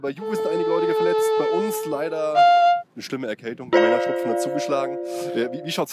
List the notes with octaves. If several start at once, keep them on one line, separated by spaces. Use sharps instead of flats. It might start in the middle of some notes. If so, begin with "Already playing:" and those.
A4
F5
F4 C5 D5 F5